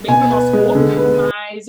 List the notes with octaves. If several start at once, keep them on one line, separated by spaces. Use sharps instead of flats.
B2 G#5
B3
G#3
D3
B3